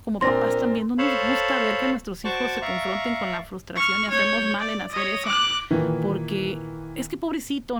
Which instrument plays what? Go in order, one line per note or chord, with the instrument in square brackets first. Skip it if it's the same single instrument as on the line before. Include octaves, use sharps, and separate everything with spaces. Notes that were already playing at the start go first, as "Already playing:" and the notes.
[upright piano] A#2 C4 D4 [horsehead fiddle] A#4 [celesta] C6 A#6
[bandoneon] A4 C5 C#5 F5 A5 B5
F#4 C5 D5 A5 C#6 D6
D5 E5 F5 A#5 C#6
[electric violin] C#6 F6
C#5 G6
D5
C#5 D#5
D6 F#6
[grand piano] A#2 D#3 E3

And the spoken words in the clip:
como papás también no nos gusta ver que nuestros hijos se confronten con la frustración y hacemos mal en hacer eso, porque es que pobrecito,